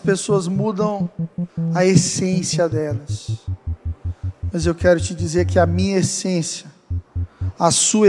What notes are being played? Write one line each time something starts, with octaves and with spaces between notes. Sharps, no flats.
E3
D#3
C#3
F3
F3
E3
F3
E3
E3
D#3
A#2
A2
G#2
A2
F#2
E2
E2
F2
F#2
F2
E2
F2
F#2
G2
F#2
F2
F2
F#2